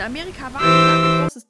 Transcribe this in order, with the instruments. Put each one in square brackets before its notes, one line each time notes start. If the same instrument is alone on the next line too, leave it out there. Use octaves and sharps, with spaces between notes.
[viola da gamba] E3 G4 C5 [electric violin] E6